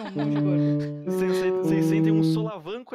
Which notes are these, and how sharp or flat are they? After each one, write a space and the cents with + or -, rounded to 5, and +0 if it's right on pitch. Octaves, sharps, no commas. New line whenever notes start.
D3 +0
F#3 +5
E3 -45